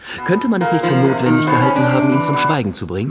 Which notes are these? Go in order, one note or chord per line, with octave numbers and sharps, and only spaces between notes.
B2
A#2 A#3
F3
C3
D#3
B2 C4
C#4
D4
C3
E3
B2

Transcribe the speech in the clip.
Könnte man es nicht für notwendig gehalten haben, ihn zum Schweigen zu bringen?